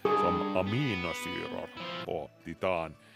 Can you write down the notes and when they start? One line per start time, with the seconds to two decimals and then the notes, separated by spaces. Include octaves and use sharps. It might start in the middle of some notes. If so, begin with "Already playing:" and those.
0.05 G2 G#4
0.67 B3
1.77 F3 E4